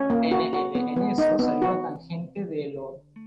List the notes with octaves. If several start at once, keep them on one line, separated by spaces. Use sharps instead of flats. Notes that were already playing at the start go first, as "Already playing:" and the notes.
Already playing: C#4 C#5
A#3
F#4
F#4
B3
B3
D#4
B3
F#4